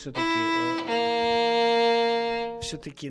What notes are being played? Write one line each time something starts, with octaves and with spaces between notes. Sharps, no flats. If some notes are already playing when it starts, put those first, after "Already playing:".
E4
A#3